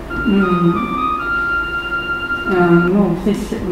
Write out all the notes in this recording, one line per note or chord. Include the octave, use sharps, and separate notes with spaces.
F6
D#6
D6
D#6
F6
F6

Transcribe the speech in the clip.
э, ну, здесь